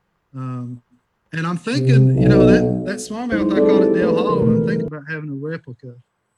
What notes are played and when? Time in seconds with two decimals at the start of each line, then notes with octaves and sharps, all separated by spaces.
1.75 C3
2.15 B1
3.32 F#3 G#3 D#4 E4 C5
3.55 C4 G#4 A4 D5
3.73 E4 G4
4.02 A3 A#3 B4
4.29 C#3 F3 A#4
4.42 B2 E3 A3